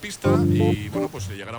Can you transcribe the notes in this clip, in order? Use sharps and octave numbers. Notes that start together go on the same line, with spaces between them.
G2 D3 F3 G4 C5
F4 A4
D4 G4